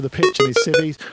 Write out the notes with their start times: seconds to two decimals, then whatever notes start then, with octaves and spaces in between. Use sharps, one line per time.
0.23 F#4
0.40 G#4
0.56 A#4
0.74 B4